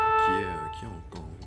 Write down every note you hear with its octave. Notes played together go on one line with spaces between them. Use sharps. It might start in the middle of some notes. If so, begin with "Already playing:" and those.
Already playing: A4